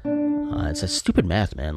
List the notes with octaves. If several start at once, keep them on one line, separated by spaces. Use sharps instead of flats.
D4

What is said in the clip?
Uh, it's a stupid math, man.